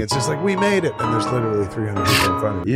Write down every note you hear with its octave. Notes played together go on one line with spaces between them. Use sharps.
B1 A#2 G#3 G#5 B5
A#5 C#6
E6
E1 D#2 D#3 B5 D#6
C#6 E6
B1 A#2 G#3 C#4 D#6
C#6
B5 D#6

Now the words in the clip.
It's just like we made it, and there's literally 300 people in front of you.